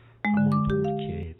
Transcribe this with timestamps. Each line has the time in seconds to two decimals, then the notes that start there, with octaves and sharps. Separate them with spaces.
0.25 G#3
0.37 D3
0.52 D6
0.70 G4
0.84 F5